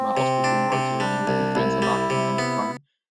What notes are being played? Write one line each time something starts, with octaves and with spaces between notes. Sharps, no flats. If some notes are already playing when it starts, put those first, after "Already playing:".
Already playing: C4
C3
D4
C3
G3 D4
C2
C2 E4
G3
C3
B3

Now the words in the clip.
mal ausprobieren wollte, äh, mit Influencer-Marketing angefangen